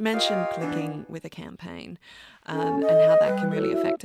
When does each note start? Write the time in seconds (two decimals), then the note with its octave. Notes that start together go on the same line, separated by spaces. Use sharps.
0.12 F4 G4 A#4 C#5 D#5 F5
0.60 E3 B3 D4
2.52 C#4 A4
2.81 D#5
3.26 G3 B4
3.51 E4 F#4 A4 C#5
3.73 E5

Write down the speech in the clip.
mentioned clicking with a campaign um, and how that can really affect